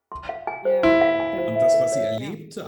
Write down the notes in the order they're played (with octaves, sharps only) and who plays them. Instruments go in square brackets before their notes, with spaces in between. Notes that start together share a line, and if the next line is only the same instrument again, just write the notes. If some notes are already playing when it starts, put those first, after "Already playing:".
[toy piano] C6
F5
G#5
C5
[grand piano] E4 [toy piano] C6
[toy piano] F5
G#5
C5
E5
A#4
C#5